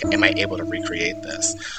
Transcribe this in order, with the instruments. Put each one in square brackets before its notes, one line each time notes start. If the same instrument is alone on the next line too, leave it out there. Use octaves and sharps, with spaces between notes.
[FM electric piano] G2 D#4 E4 E5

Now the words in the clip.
am i able to recreate this